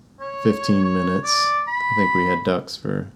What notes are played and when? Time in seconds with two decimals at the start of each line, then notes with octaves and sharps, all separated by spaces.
0.21 C#5
0.84 C#5
1.23 D5
1.68 B5